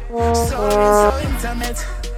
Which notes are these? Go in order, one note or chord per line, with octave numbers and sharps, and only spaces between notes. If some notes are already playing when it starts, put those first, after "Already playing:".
A#3
G#3